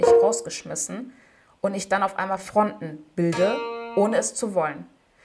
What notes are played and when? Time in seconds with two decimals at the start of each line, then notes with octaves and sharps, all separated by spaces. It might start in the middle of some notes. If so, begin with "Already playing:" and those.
0.03 F4 A#4
3.32 A#3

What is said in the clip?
ich rausgeschmissen und ich dann auf einmal Fronten bilde, ohne es zu wollen.